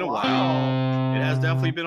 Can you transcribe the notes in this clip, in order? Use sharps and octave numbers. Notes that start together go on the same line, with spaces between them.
C3 C4